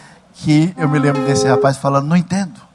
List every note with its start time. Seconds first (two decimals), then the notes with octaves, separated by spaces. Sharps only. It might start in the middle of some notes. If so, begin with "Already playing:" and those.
0.77 C4
1.15 G#4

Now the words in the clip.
que eu me lembro desse rapaz falando: não entendo,